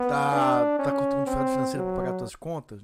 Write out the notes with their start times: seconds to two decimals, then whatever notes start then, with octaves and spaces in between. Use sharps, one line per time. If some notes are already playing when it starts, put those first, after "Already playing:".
Already playing: B3
0.32 D4
0.79 C#4
1.27 C4
1.75 F#3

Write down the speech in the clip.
Tá, tá com, com dificuldade financeira pra pagar tuas contas?